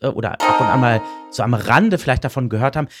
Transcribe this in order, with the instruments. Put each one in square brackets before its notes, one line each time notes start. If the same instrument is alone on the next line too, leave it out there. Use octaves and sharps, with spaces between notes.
[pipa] C4 D#4 A4 A#4